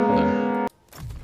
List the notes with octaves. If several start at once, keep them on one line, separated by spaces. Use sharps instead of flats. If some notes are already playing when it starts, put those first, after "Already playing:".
Already playing: G#3 A#3 B3
C#4